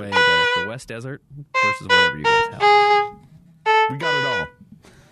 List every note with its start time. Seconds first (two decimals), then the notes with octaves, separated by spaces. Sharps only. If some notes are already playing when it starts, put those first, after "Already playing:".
0.13 B4
1.54 C5
1.90 B4
2.25 A#4
2.61 G#4
3.66 A4
4.02 B4